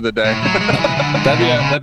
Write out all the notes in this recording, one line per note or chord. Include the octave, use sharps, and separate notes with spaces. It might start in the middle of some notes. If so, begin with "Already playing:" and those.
A2
F#3
G#3
E3
D3
G#2
B2
C#3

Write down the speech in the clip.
the day. That'd be a that'd